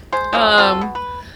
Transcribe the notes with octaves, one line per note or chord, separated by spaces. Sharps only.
G#3 C5
C#3 F3 F#3 G#3
C4 F4 F#4 A4
B2
B4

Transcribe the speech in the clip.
Um,